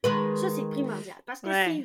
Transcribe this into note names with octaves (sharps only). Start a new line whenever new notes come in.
D#3 G#3 B4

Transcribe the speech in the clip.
Ça, c'est primordial parce que Ouais.